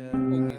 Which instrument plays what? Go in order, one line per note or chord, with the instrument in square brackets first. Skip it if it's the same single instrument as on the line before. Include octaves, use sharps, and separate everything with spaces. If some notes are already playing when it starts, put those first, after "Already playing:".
[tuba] C3 [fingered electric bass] C4